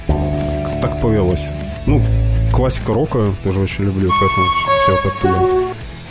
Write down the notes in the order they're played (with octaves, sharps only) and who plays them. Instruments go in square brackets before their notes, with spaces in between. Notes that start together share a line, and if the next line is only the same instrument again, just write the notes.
[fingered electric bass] D2
A1
[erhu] C#6
C#5
[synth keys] F#4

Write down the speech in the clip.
к- так повелось. Ну, классика рока тоже очень люблю, поэтому все, вот оттуда.